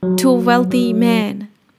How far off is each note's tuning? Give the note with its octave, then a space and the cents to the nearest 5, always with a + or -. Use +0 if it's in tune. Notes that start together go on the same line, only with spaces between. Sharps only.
F#3 -5
F#3 +10